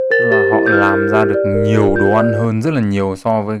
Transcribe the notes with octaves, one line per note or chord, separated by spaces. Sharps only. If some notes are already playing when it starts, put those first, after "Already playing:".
Already playing: C5
A#4 A6
G4 A6
E4
G6
E4 F6
A#4
G4
D5
A#4
F4
F4 G6
D5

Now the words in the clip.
tức là họ làm ra được nhiều đồ ăn hơn rất là nhiều so với